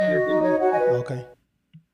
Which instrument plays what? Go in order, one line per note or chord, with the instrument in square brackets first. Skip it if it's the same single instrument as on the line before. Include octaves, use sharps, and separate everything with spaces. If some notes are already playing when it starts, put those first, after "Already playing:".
Already playing: [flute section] D#5
F#4
D#4
C#5
D#5
F#4 C#5 F#5
D#5 G#5
B4